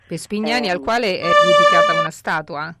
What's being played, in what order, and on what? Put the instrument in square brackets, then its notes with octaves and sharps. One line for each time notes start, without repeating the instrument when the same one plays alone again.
[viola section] D5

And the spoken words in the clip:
Vespignani Ehm, al quale è dedicata una statua.